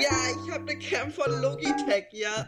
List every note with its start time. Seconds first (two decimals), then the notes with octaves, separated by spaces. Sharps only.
0.10 G2 E4 C#6
1.27 C#3 A#4
1.65 C#4 D4 G4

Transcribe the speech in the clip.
Ja, ich habe eine Cam von Logitech, ja.